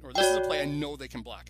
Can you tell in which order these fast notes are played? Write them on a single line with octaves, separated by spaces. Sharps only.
G5 D5 F#4 C#5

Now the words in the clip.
Or this is a play I know they can block.